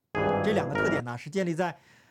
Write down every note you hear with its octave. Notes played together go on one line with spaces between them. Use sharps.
G#1 G2 E3 G#4
G#1 E3 A#4